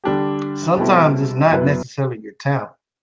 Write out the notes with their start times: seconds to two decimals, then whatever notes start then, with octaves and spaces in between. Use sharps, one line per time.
0.04 D3 G3 D4 G4
0.77 B2 G3 C4 E4 A4
1.52 F#2 F#3 B3 E4 B4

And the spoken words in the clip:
sometimes it's not necessarily your talent.